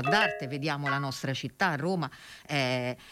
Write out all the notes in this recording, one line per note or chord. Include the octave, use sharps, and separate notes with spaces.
G#4 F5 D#6 E7
D#5 G#6 A#6 B6 E7 F7
C#6 F6 G6 B6